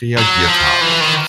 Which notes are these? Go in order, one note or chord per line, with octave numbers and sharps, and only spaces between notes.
F#3
F3
E3
D#3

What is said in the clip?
reagiert habe.